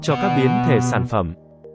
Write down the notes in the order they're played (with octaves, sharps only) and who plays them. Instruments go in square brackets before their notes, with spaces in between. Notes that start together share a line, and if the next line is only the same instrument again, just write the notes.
[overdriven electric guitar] B2 F#5 [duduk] B3